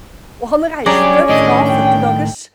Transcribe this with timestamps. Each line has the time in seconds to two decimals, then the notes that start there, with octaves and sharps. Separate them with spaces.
0.86 F#3 C#4 D4 G4 G#4 D5 A#5
1.29 A2 D#3 D4 D#5
1.67 G5